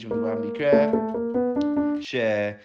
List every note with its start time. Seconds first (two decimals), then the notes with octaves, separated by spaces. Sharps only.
0.11 A#3
0.73 A3
0.93 A3
1.14 A#3
1.34 B3
1.56 D4
1.77 D4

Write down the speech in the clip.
שמדובר במקרה ש...